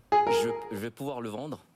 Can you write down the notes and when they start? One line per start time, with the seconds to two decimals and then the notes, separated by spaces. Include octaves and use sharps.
0.12 G#4
0.27 A#4